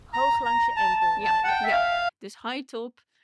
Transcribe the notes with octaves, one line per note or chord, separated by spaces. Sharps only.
A#5
A#5
A5
A5
A5
F#5
G5
E5
F5